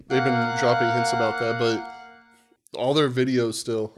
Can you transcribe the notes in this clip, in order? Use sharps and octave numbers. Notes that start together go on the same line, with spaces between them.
A#3 F5 F#5 F#6